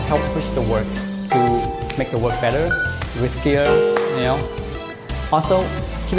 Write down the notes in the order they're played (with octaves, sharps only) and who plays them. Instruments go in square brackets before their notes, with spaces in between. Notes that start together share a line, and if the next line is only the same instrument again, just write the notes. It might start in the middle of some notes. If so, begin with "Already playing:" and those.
[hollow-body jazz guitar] G3 C5
[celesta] A6
[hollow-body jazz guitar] D#3 G4 A#4 [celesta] G5
[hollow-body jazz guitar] F#5
[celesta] F#6
[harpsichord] G#3 F#4 A#4 C5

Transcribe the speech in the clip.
help push the work to make the work better, riskier, you know. Also, keep